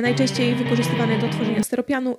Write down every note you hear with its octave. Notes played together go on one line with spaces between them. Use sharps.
C#3 G4
G3
C#3 A#4
B3
C#3 A#4
E3 B4
C#3 A#4
G3 A#4
D#3 D#4
G#3